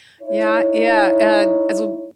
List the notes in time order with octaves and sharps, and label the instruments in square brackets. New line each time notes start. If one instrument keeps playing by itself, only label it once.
[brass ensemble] D#4 E4 C#5